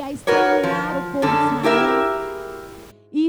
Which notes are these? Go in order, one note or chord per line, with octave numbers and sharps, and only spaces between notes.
F#4 A#4 B4 C#5
F3
F#2 D3 C#4 A4
E4 G4 A#4 E5